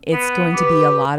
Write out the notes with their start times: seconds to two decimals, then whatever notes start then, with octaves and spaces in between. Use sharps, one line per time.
0.13 B3
0.54 G4 B4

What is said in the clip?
it's going to be a lot